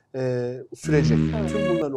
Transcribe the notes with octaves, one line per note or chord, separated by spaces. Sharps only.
D#2
C#5